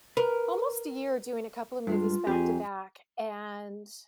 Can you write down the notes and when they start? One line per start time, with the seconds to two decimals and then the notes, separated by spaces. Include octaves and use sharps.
0.17 A#4 B4
1.87 G2 G#3 F4
2.27 F2 G4 G#4